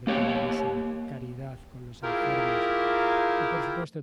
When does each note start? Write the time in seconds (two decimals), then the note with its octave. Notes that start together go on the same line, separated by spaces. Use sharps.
0.07 A#3 G4 C#5
2.03 E4 F4 G4 G#4 A#4